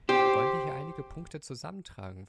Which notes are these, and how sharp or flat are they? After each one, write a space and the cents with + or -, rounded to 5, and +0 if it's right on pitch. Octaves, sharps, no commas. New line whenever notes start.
G4 +0 C5 +5